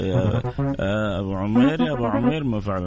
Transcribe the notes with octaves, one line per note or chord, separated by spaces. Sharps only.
B2
G#2
A#2
B2
C#3
B3
C#4
B3
B3
A#3
C#4
B3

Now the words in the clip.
يا أبو عمير يا أبو عمير ما فعل